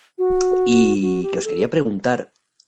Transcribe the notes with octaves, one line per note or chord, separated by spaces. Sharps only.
F#4
F#4
G4
A4